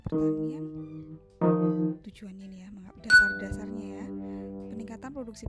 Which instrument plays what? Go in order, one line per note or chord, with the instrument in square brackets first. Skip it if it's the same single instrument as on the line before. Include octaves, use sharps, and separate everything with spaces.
[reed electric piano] D#3
D#3 F3 D#4
[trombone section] G2 [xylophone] F#6